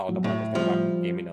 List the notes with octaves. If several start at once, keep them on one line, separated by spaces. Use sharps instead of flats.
F#3
A2
F3 G3